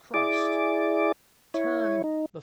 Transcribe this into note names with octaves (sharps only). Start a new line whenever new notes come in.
E4 G#4 D5 D6
E4 C#5
D#4